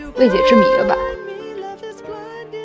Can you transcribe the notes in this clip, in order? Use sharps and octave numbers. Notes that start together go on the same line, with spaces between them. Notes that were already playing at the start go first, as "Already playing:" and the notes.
B4
C5
C5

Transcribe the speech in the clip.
未解之谜了吧。